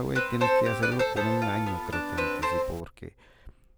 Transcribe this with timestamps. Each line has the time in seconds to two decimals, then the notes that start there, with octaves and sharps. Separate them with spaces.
0.15 C4 B4
0.41 C4 A4 C5
0.66 G4
0.83 B4 D5
0.92 G4
0.99 A4 C5
1.16 B3 A4 C5
1.42 F4
1.66 B3
1.92 D4
2.18 C4 B4
2.42 C4 A4 C5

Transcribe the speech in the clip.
güey, tienes que hacerlo por un año, creo que anticipo, porque